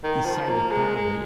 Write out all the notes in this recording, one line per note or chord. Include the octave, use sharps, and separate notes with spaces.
D#3
F3
A#3
G#3
G#3